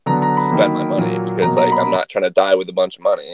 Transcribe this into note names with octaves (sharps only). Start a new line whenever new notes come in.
D3 F#3 B3 A#5
A#5
B5
D#3 F#3 A#3
A#2 F#3 A#3
B2 F#3 A#3 A#5
A#5
B5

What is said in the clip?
spend my money because like I'm not trying to die with a bunch of money,